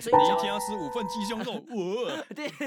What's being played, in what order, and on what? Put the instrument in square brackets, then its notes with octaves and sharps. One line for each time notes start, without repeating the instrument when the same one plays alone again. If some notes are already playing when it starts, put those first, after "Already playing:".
[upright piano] B4 G5 A5 A#5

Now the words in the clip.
所以你一天要吃五份鸡胸肉，哇， 对，